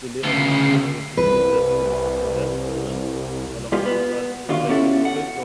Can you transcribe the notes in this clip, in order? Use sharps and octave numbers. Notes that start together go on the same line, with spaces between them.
D2 C#3
C2 B4
G3 G#3 B3 F4 G4
B3 B4
D#2 D3 F4 F#4 F5
B3 C#4 E4 F#4 G4 A4
F#5